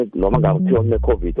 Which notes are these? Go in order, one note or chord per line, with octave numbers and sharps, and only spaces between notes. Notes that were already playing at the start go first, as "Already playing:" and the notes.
E1
D#3
F#3
G#2
B1
F1